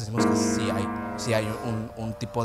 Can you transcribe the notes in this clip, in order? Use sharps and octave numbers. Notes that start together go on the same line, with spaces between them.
G#2 A#3 E4